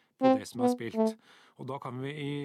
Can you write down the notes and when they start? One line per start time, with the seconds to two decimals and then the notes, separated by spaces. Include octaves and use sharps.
0.22 C4
0.59 B3
0.95 A3